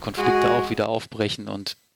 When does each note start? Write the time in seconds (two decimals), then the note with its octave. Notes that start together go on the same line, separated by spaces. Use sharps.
0.17 G#3 F#4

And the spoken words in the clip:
Konflikte auch wieder aufbrechen und